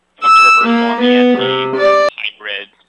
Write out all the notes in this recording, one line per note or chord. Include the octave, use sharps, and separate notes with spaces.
E6
A#3
B3
C3
D5